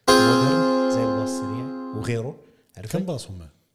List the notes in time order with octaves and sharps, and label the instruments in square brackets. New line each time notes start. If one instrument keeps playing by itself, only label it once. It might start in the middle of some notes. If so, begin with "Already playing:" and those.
[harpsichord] C4 F4 G#4 C5